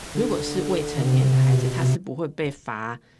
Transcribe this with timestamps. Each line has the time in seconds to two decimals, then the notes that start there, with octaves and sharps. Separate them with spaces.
0.15 D3
0.97 C3
1.24 C3
1.52 B2
1.80 C3